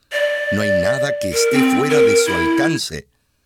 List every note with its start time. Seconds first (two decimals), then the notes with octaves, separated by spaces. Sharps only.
0.13 D5
1.33 A#4
1.53 C4
1.89 A#4
2.26 E4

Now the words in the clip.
No hay nada que esté fuera de su alcance,